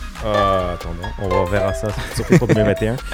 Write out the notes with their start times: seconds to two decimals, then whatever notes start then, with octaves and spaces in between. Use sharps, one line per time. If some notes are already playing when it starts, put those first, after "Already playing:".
0.34 G4 D5
1.04 A#5
1.31 A4 C5
1.56 G4 E5
2.56 E5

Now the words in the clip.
Ah, attendons, on verra ça surtout pour 2021.